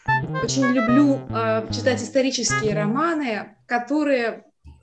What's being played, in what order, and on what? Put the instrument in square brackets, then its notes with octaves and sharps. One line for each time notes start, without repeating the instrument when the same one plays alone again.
[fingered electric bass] C3 [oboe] A5
[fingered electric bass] E3
D#3
[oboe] C5
[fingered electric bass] C#3
C3
[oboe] C#5
E5
[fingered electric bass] C3 [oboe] D#5
[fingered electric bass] A2
G#2
[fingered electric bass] C3 [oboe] G#4
[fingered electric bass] C#3
D#3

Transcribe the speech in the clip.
очень люблю э, читать исторические романы, которые